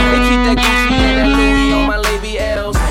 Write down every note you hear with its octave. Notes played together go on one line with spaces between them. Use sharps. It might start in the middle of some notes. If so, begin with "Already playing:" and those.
Already playing: B3
B3
C4
C#4